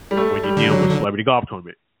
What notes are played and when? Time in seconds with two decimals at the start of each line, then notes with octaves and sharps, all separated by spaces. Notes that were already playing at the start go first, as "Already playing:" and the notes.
0.11 G3
0.17 A3
0.43 G3
0.57 D3
0.71 F#3
0.89 D3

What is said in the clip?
when you're dealing with celebrity golf tournament.